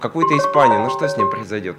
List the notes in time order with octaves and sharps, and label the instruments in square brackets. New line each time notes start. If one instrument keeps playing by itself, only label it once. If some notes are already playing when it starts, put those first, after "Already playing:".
[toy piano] G4 C6
C#6
C#5
C#6
G4 C6
A#5
C#5 G#5
G5
G4
C#5
G4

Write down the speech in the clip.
какую-то Испанию. Ну что с ним произойдет?